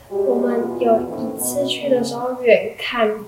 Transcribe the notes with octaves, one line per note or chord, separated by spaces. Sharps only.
G3 G#3 F#4 G4
E2 B2 B3 F4
F2 A2 D#3 E3 C4 C#4
B2
C#3 A#3 C4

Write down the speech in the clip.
我们有一次去的时候，远看